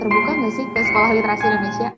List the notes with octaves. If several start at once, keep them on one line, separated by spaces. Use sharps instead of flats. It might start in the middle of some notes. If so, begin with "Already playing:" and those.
Already playing: A#2 G3 D7
C6 C7
C7
C#7
C6 C7
G#5 G#6